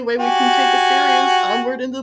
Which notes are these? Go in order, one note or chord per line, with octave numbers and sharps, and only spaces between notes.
F#4 G4 G#5